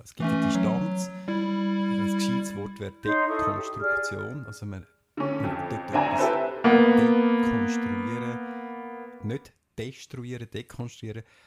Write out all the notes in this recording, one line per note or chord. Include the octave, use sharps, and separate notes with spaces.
E3 A3 C#4
F#3
G3 E4
D#4 C#5 C6 G6
E4 A4 C#6 D#6
G4
G#4 D5 F6
D3 C#4
F2
D2 C4 D4 G#5 A#5
E4 G4 A4 B4 C5 E5
A#3 B3